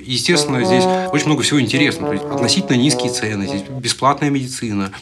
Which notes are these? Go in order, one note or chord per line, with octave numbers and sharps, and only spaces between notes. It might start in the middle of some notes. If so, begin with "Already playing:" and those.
D3
F#3
E3
D3
C#3
B2
C#3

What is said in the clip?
И, естественно, здесь очень много всего интересного. То есть относительно низкие цены, здесь бесплатная медицина.